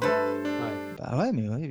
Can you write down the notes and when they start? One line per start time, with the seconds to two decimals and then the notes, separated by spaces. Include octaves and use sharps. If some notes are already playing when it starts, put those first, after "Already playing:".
0.02 G2 A3 A4 B4 C5
0.45 D4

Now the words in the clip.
Hein. Ouais. Bah ouais, mais ouais.